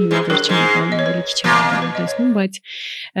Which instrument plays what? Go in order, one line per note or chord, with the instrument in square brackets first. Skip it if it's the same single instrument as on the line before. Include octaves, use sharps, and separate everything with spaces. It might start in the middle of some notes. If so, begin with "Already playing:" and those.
Already playing: [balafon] G#4
[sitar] G#2 G#3
[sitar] F#2 F#3 [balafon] A#4
[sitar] G#2 G#3
[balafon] D#5
C#5
B4
[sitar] A#2 A#3
[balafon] B4
D#5
C#5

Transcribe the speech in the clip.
հիմա վերջին մի տարին ավելի քիչ եմ Արնոին տեսնում, բայց